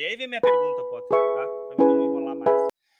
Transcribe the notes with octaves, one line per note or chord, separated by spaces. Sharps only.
B4 G#5 B5
G#4 B4 E5 C#6
C#4 E4 G#4 B4 G#5
G#4 B4 E5 G#5 B5